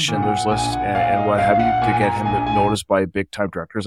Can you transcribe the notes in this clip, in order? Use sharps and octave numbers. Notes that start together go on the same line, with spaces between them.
A#2
F#5
A#1 G#5
F#5
A#2 F5
D#5
A#1 F5
F#5
A#2 G#5
A#5
A#1 G#5
G#5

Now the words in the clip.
Schindler's List and, and what have you to get him noticed by big time directors